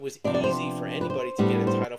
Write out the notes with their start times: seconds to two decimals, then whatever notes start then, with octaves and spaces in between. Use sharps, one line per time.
0.24 C3 F3 B3 D4 D5
0.34 D5
0.44 C5
1.01 B4
1.10 C5
1.38 A2 G3 B3 D4
1.67 C5